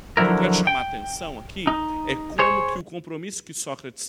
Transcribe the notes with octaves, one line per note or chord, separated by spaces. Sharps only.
D3 F3 F#3 E4 A#4
G5
D#4
G#4 C5 C#5